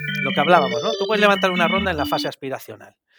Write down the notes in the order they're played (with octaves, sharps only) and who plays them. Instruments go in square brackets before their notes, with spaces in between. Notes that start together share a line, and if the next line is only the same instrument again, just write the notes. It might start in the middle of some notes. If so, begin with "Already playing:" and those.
Already playing: [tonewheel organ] D3
G3
F#3
A4
D5
G4
F#3
F#3
A3
E2
D4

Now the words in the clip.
lo que hablábamos, ¿no? Tú puedes levantar una ronda en la fase aspiracional,